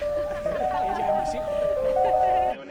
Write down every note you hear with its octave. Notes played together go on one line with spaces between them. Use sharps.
D5
D5
D5
D#5
F#5
A5
G5
F#5
D#5
D#5
D5
D5
C5
D5
F#5
A5
D#5
F#5